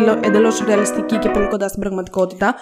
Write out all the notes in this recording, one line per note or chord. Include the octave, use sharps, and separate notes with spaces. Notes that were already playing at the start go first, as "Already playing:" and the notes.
Already playing: A#3
D#4 B4
D#4 C5
B4
F#4
B3
D5
B3 D#5
D#4
B3 E5
F#4 D#5
D5